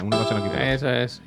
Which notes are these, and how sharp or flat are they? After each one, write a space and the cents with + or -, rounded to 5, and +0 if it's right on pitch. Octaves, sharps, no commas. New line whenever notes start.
E4 +15 G4 +25 E5 +0